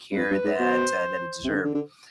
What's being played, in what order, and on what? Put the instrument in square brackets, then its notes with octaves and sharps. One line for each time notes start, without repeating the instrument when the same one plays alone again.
[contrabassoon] G2
[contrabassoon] F2 [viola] B4
[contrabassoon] G2
G#2
[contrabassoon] B2 [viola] C5
[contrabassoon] C3
D#3
D3
D3
D3